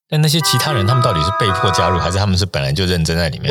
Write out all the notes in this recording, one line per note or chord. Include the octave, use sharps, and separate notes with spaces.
G4 B5
F4 D#5
E4 D#6
E4 F#4 B4